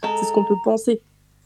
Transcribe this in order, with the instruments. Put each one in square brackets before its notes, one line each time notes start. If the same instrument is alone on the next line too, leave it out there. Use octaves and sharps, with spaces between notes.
[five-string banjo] G#3 A4 [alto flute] A#5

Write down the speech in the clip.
c'est ce qu'on peut penser.